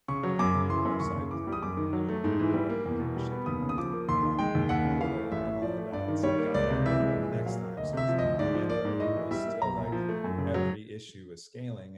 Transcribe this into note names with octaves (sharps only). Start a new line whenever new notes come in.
C#3 C#6
F#3
F#2 D6
C#3
E3 C6
F#2
D#2 C#6
C#3
E3 D6
G3
D#6
F#2 D6
D#3
F#3
A3
G#2
E3
G3
A#3
E2
B2
G3
B3
D#2 D#6
C#3
D#6
F3 D6
A#3
D#2 C6
D#3
G#3 G5
D#2
D#2 F#5
C#3
E3 F5
A3
A1 E5
A2
F3 D5
A3
G2 D5
D#3
G3 C#5
A#3
C#2 D5
C3
E3 E5
G#3
A#1
A#2
F#3 F5
A#3
D2 D#5
C3 E5
F3
D2 D#5
G#2 D5
F3
A#3 D5
G#2
A2 D#5
E3
G3 E5
A#3
B1 A#5
A#2
F3
A3
F#2
C#3
F#3